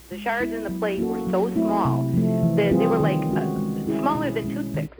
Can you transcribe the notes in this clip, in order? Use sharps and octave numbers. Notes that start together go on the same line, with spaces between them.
G#3
B3 E4
F#3
A#3 C#4 F#4 A4
F#3
A3 C4 E4
C3
F3 A3
E3
G3 C4 F4 G#4
D#3
G#3 C#4 F#4
G#3
C#4 E4 G#4
B2
G#3 C#4
D#3